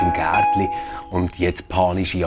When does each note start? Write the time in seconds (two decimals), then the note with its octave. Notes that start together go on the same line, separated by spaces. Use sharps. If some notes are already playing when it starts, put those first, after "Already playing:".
Already playing: C#4 E4 B4 G#5
0.34 G#5